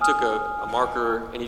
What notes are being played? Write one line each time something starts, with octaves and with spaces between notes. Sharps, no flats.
G#5 D#6 F6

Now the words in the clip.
took a, a, marker and he